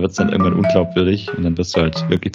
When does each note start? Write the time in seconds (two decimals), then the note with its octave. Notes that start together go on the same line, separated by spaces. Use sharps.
0.18 G#3
0.40 F3
0.64 E5
1.28 G#4
1.74 C#5
1.96 E3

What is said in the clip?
wird es dann irgendwann unglaubwürdig und dann wirst du halt wirklich